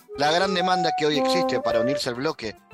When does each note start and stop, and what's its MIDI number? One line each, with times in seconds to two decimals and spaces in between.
0.09 0.35 68
0.39 0.59 68
0.59 0.98 78
1.12 1.61 60
1.62 1.96 74